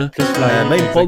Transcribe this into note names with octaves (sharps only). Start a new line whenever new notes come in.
C4 C#4 F#4
C3 B3 C4 D#4
D#4
E3